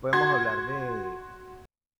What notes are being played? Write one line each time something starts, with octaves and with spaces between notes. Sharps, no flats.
F#4 C6 G#6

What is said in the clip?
podemos hablar de,